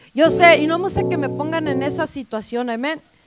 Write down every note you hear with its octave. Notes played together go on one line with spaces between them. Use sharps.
B2 F#3 C#4 F#4 A4
B2 F#3 C#4 F#4 A4
B2 F#3 C#4 F#4 A4